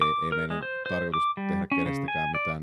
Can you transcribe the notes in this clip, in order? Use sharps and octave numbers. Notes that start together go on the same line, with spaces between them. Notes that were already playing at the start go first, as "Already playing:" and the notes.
D6
A#4
G#3
C5
C5
D6
G3
C#4
C#3
G#5
D5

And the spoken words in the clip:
ei, ei meidän tarkoitus tehdä kenestäkään mitään